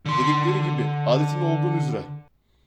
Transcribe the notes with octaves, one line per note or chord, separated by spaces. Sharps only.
D3 C6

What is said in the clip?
Dedikleri gibi adetin olduğun üzere.